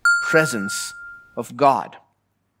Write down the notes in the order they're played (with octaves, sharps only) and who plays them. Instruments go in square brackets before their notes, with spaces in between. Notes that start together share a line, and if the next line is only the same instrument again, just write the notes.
[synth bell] F6